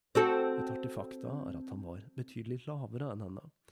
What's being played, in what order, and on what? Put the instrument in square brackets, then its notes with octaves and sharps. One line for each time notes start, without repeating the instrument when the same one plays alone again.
[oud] C4 F#4 A4